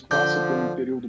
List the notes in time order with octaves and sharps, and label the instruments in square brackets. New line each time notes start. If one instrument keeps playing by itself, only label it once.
[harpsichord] D3 D4 [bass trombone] F3 [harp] G6